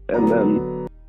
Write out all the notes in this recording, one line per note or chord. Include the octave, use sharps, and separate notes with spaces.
D3 F#3 B3 D4 A#5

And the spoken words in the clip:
And then